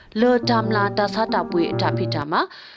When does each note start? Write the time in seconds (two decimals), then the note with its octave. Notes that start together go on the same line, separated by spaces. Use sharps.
0.21 A#3
0.43 A#2
0.63 G3
0.85 G3
1.07 G3
1.29 A#3
1.50 G3
1.72 A#2
1.93 A#2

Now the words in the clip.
လောတမ်လာတာစာတာပွေအတာဖိတာမှာ